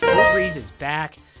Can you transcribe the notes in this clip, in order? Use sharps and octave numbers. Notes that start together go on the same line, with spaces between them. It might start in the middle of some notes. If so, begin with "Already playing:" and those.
A#4
C5
A#5
D#5